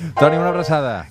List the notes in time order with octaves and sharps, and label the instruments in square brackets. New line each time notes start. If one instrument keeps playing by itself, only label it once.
[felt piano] A#4 D#5 F5 G5 C6